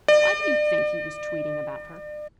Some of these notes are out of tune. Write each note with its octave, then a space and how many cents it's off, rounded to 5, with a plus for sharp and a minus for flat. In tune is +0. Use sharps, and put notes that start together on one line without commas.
D5 +35